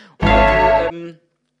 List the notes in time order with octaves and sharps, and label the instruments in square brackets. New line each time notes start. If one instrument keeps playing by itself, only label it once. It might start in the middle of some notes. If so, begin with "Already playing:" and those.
[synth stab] G#1 F5 [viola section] D3 D4 C#5 [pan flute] E5 [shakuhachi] A5